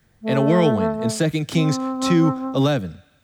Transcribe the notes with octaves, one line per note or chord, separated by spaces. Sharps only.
A3
C4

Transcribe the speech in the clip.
and a whirlwind in 2 Kings 2 11.